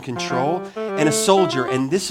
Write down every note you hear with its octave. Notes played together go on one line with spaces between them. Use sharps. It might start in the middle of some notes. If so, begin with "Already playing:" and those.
F3
F3
G3
A3
G3
A3
E4
F4
G4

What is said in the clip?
control, and a soldier. And this